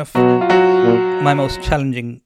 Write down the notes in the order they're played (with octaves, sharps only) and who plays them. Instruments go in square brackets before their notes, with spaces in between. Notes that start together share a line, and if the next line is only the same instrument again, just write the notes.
[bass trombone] B2 [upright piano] F#3 F#4
[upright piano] F4
F#3 F#4
[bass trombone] A#2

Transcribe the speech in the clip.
of my most challenging